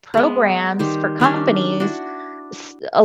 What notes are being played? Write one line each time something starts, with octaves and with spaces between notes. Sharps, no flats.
G#3 B3
D#3 G3 C5
D#3 G3 C#4 D4
D4 E4 F#4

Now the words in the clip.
programs for companies, a